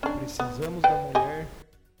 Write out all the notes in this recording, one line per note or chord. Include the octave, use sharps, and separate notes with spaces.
C#4 D4
B3
B4 D5 G5
G4 D#5 G#5